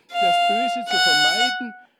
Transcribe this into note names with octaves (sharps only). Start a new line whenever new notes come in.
F5
F#5